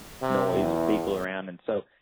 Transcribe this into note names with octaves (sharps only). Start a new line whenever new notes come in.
C3
E2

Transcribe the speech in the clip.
noise or people around and so